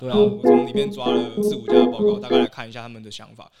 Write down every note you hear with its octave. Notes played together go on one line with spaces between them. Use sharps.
G#3
B3 F4 G#4
G#3
B3 F4 G#4
G#3
B3 F4 G#4
G#3
B3 F4 G#4